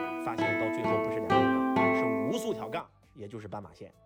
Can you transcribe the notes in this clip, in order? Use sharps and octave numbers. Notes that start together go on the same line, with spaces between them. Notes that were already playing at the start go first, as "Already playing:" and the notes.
Already playing: B3 E4
E4 A4
A3
C4 G4
A3